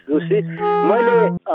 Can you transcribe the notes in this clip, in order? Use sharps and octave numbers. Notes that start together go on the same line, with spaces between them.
F3
E3
F3 G#4
G#3
G3 A#4
F3